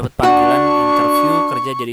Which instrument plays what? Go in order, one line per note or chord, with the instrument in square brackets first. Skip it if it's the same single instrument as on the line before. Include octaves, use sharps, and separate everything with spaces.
[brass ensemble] D4 [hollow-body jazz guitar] F#4 F#5 [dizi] C#6